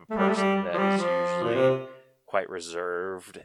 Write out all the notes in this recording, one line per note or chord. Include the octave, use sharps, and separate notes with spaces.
A3
G3
A3
G3
F3
G3
F3
A#2
C3